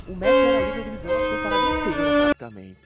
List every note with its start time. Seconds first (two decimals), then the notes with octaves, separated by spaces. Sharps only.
0.24 C#4 C5
1.08 D#4 C5
1.51 B4
1.94 D4